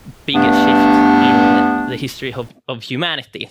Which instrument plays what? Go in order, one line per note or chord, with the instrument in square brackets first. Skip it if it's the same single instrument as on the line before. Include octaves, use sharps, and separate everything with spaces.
[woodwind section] G2 A3 B3 D4